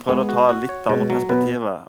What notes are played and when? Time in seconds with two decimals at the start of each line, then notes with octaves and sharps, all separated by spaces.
0.09 G#3 B3 G#4
0.29 F#4
0.49 F#4
0.69 C#5
0.89 B2 G#3 G#4
1.10 F#3
1.29 B2 B3 B4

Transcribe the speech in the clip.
prøvde å ta litt andre perspektiver.